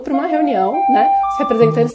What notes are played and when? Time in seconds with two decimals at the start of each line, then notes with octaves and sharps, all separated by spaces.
0.13 F5
0.73 G5
1.23 D6
1.62 D#3